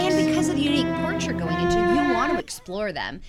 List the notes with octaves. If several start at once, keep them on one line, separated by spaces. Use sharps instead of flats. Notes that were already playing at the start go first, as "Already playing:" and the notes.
Already playing: E2 C3 F3 D#4
E4
F4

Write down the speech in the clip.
And because of the unique ports you're going into, you want to explore them.